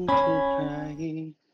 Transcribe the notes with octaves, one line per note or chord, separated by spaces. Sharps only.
C#4 B5